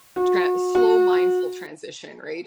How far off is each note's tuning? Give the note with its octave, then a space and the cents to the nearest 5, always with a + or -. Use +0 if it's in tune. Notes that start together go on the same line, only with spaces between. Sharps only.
F#4 -35
F#4 -30